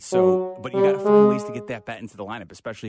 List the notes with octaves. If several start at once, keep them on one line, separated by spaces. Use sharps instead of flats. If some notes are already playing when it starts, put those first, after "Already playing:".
F#3
G3
G#3